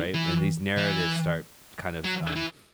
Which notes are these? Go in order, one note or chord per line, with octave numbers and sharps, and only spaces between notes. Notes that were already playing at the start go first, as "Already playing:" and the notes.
E3
E3
F#3
E3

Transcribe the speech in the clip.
right? And these narratives start kind of, um,